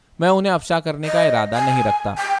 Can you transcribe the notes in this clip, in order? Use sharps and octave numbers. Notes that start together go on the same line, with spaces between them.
D#5
G#5
G5